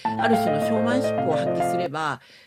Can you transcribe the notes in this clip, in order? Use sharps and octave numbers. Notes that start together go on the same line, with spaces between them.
A2 A5
G5
A3 F5
D#5
A2 D#5
C5
A3 D5
D#5
C3 F5
D5
F3 D#5
F5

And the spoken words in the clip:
ある種のショーマンシップを発揮すれば